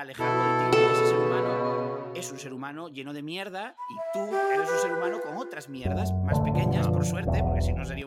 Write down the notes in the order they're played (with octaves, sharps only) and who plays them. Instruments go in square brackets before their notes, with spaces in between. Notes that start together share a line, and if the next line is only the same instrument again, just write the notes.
[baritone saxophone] B2 [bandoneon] E4 A4
[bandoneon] C#3 [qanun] A4
[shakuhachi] B5
E5
G4
B4
F4
[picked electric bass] F#2
A1 D3 E3 A3
F#2 B2 D3 F3
E1 B1 E2